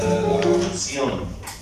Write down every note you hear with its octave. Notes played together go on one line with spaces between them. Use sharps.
G#2 F3 A4
G#4
F4